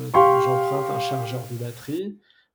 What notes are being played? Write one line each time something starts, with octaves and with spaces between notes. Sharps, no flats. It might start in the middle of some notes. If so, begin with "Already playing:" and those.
G4 F5 C6 C#6